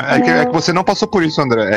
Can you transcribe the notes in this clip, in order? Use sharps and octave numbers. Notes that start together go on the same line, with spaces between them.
B3